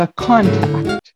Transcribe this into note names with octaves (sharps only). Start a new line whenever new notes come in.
D2 F#4 D5
G#2 C#3 E3 F#3 A3 A#3
A2 D3
G#3 F#4 F5